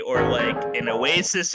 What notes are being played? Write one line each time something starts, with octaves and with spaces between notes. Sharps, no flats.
G#1 F2 D#3 C#4 F#4 F#5
A3 C4 C#5 D5 G5
G#4 D5 F5 G#5
A4 A#4 C#5 D#5 F5 G5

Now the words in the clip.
or like an oasis